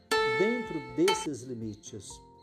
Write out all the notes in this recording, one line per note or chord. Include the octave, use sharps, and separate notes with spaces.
A4
A4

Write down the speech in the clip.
dentro desses limites.